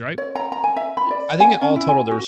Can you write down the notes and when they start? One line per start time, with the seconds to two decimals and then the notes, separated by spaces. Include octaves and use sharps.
0.18 C#5
0.35 A#5
0.52 A#5
0.64 G#5
0.76 E5
0.97 B5
1.11 D5
1.40 G#5
1.61 C#4
1.76 E4
1.89 G#5
2.11 F#4